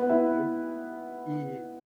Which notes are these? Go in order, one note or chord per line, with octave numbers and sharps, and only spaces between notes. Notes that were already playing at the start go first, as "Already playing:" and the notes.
Already playing: B3 B4
E4 E5